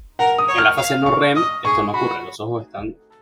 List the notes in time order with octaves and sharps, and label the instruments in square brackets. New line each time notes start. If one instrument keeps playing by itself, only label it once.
[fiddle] A#4 [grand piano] F#5
[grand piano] D#6
[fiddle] C#5
[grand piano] F6
[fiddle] F5
[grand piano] C#6
[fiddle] D#5 [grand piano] D#6
[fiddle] G#4 [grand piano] C#6
[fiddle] F#4 [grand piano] B5